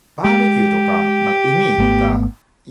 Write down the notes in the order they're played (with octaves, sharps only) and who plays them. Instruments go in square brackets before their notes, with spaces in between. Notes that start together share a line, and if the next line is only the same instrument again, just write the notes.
[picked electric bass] G#3 [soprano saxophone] G4
[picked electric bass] G#1 A3 B3